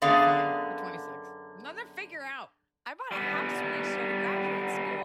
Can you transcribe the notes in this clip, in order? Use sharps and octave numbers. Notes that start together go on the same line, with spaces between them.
F#2 D3 B3 G#4 D5 F5
G3 B3